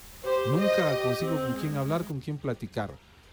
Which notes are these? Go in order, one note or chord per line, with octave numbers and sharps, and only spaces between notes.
G4 C5
C5 D#5
G4
C4
G#3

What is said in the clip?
Nunca consigo con quién hablar, con quién platicar.